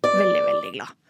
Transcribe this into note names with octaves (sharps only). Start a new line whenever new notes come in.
D5